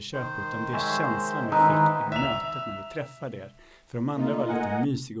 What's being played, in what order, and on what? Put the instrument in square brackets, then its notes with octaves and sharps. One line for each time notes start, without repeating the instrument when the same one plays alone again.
[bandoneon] D#3 C5
[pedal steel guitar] G#3 C#5 E5
[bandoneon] G#2 E3 B4 [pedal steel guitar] D#3 G#3 E6 [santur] D#4
[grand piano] E5 F7
[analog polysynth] A3 A#3 D#4 F4
A#4 D#5 F#5 G#5